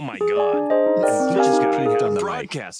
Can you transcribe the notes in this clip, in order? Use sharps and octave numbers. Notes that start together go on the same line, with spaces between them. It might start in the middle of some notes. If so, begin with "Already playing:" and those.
G#4
D5 G#5
D4
G#4 C5 D#5
D#4
A#4 D5 G5
C4
G4 A#4 F5 G#5
D#4
A#4 F5
G#4